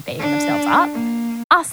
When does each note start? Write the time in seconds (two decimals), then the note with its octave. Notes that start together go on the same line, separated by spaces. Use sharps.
0.19 D4
0.93 A#3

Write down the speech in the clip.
beating themselves up. Ask